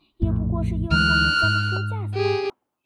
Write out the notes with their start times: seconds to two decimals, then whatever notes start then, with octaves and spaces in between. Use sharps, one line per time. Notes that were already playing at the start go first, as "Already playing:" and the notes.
0.22 A#1 F2 A2
0.91 D2 E3 G#3 F6 F#6
1.43 G#2
2.14 G4 G#4